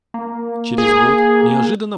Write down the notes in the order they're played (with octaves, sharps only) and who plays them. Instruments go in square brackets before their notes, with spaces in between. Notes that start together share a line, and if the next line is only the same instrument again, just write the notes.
[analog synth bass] A#3
[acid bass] G#4